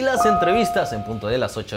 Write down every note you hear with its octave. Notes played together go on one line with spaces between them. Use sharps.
F5 D#6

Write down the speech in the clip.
las entrevistas en punto de las 8